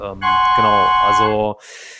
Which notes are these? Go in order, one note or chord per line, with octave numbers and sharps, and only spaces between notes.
F#5 G#5 C6 C#6 F#6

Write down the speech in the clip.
Ähm, genau, also